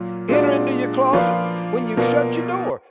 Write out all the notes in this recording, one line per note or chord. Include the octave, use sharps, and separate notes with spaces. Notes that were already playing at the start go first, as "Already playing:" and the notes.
Already playing: A#2 F#3 A#3 F4
A#2 G#3 D4 F#4 D5
F3 A#3 F4 B4 D5
B2 A#3 F4 A#4 D5